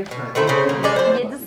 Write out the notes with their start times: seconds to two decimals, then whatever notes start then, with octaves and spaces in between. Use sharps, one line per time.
0.11 B2
0.35 D#3 A3 C4 E4
0.47 C#3 C5
0.69 A#3
0.83 G3 G#3 D5
0.96 C4 C5